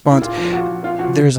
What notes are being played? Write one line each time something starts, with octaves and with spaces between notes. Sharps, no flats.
E4
A#2 F4
F3
A#2 F#4
F3
A#2 F4
F3 F#4